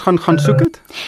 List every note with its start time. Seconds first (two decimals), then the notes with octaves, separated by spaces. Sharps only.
0.31 D3
0.45 C3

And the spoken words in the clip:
gaan gaan soek het?